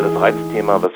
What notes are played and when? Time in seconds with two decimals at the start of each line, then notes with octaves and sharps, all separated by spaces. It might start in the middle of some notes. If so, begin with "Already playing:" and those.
Already playing: E3 G#4
0.11 D#4
0.32 E3
0.55 G#3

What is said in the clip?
das Reizthema, was